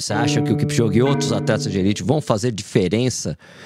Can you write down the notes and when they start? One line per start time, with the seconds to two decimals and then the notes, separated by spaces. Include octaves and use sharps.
0.10 D3 D#4 A#4
1.06 B3 D#4 G#4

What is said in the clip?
Você acha que o Kipchoge e outros atletas de elite vão fazer diferença